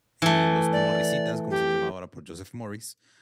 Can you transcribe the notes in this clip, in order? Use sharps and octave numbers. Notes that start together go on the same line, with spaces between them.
E3 A3
D5
G4